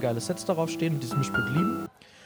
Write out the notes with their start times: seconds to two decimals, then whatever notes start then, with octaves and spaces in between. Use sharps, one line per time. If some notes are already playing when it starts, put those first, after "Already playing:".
Already playing: A2 G3
0.21 A2
0.66 E3
1.11 G2 E6
1.34 F6
1.57 E3 E6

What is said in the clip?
geile Sets darauf stehen und dieses Mischpult lieben.